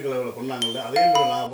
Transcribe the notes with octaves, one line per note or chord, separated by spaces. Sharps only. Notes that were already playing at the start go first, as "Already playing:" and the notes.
G7
F5
B5